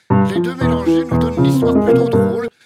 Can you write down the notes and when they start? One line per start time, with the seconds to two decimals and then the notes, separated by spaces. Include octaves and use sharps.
0.10 G2
0.35 F3
0.61 E2
0.86 E3
1.11 E2
1.37 C#3 F3
1.53 C4
1.62 F2 A#3
1.75 G#3
1.87 C3 F3 A#3
2.00 A#3
2.13 G2 A#3